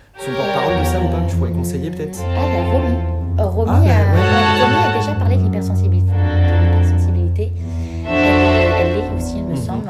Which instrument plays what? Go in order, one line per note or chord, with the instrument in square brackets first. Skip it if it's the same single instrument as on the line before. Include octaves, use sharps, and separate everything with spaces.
[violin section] G4 A#4 C#5
[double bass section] E2
F2
[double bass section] F2 [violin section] C4 F4 A4
[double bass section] E2
F2
F#2
[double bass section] G#2 [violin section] F#4 A4 C#5 F#5 A5
[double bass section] G#2
F#2
[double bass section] F2 [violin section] A#3 D4 F#4 A4
[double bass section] E2
[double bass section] F2 [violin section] D4 F#4 A4 C5 E5
[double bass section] E2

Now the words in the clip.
sont porte-parole de ça ou pas que tu pourrais conseiller euh, peut-être Ah, il y a Romy. Euh, Romy, Ah, a... ouais, ouais, ouais, ok. Romy a déjà parlé de l'hypersensibilité. De l'hypersensibilité. Elle est, elle l'est aussi, il me Mhm. semble.